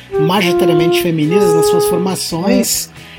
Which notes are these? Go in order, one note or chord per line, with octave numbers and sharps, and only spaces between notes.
G4
F4
G#4
G3